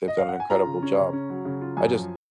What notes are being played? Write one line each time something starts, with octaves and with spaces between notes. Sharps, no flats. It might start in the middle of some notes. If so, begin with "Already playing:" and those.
D#5
F5
F#5
G#5
F4 A#5
C#3
C#4
C#3
C#4
F#3
C#3
F4
F#2 G#5
F3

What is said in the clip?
they've done an incredible job. I just